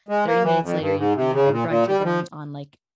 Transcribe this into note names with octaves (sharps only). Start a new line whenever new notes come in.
G#3
A#3
E3
F2
G2
G#2
C3
C#3
G#2
A#2
A#2
G3
F3